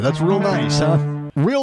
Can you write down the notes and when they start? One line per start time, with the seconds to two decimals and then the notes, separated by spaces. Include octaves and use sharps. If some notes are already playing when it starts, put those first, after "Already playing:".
0.07 D#3
0.18 D#3
0.29 G#3
0.40 A3
0.50 D3